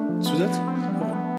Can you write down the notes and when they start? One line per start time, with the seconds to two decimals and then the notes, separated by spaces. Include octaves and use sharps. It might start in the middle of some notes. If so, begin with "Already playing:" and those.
Already playing: A3 D4
0.09 F3
0.26 B3
0.68 C4
0.75 B3
0.88 G3
1.01 A3
1.13 B3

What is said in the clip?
Zusatz? Ja.